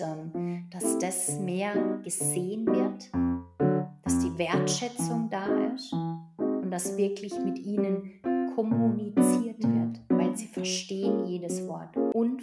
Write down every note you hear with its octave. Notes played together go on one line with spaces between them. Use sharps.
F3
A3 C4 E4 G4
D3
G3 B3 D#4 F#4
D3
G3 B3 D#4 F#4
F2
D3 F#3
F2
D3 F#3
E3
G#3 C4 D#4 F#4
E3
G#3 C4 D#4 F#4
G3
C4 F4
G3
C4 F4
A#2
F#3 B3 D4
A#2
F#3 B3 D4
F#3
A#3 C#4 F4 G#4
F#3
A#3 C#4 F4 G#4